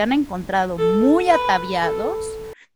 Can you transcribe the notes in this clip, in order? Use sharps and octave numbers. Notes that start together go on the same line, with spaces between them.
A4
B4
A4